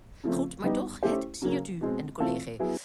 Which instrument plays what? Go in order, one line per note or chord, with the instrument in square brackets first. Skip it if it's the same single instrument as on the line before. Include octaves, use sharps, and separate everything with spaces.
[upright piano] C#3 F3 A3 C4
G3 B3 D#4 G4
A3 C#4 E4 G4 C5
C#3 F#3 A#3 C#4
B2 G#3 C4
E3 A3 C4 F4 A4
F#3 B3 E4 G#4